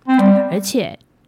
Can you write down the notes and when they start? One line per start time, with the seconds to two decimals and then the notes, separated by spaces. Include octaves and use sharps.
0.08 C4
0.19 G3